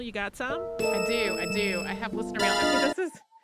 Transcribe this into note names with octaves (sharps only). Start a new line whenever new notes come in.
A#4 E5
A4 A#4 D#5 E7
G3
B3 F4
G#4 D#5 F5 B5 F6 A6
D4 F4 D#5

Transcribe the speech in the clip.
You got some? I do. I do. I have listener mail. Okay, this is